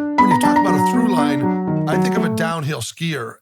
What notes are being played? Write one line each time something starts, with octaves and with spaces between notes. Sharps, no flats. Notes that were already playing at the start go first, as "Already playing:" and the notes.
Already playing: D4
B3 B5
A#5
D4 A5
A#5
F#3
B3
D4
F#3
D#3
F#3
A3